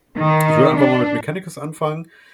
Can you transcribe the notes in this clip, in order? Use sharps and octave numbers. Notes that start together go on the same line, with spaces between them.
D#3
D4